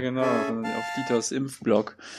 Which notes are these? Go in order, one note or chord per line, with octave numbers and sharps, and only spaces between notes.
C#4 G#4 A4 E5 G#5
F5 A5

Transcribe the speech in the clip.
genau, von- auf Dieters Impfblog.